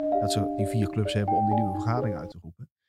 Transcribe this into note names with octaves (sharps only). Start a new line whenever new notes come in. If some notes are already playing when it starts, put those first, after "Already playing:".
Already playing: D4 D#5
G4 D5 F5
D4
G4 D5
D#4
G#4 D5
D#4 G5
G#4 D5 G#5
D#4
G#4 C5